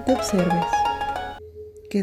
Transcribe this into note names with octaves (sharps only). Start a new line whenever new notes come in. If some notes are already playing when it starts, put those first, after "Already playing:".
Already playing: C#3
F#5
G#3 E5
D#5
A#3 C#5
G#5
A#3 A#5
G#5
C#4 A#5
G#5
C#4
F#5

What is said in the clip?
te observes, que